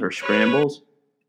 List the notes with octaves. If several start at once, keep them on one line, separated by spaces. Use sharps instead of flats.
B4 C#5